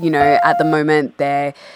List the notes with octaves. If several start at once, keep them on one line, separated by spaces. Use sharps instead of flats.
F5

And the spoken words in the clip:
You know, at the moment, there